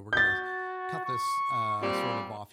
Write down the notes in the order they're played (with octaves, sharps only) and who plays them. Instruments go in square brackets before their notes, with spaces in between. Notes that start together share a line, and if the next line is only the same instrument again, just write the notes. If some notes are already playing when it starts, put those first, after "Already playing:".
[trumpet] F#4 [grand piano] G6 A6
[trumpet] C#6
[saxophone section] A#2 G3 [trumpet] C4